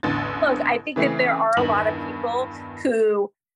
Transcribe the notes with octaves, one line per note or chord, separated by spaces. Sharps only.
A1 E2 D3 A6
C#3 E3 A3 C4 C7
E2 G2 D#3 F#7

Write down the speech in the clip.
Look, I think that there are a lot of people who